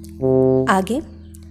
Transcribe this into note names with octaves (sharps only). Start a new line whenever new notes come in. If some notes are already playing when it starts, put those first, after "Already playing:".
C3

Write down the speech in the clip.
आगे,